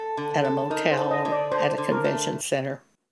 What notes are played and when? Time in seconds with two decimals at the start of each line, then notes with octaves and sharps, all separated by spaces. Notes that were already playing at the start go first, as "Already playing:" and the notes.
Already playing: A4
0.17 D3
0.45 A4
0.70 D#4 A#4
0.91 C5
0.97 A4
1.11 D#5
1.25 D3
1.32 D5
1.52 D3 C5
1.78 D3
1.92 A#4
2.04 A3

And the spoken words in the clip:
at a motel or at a convention center,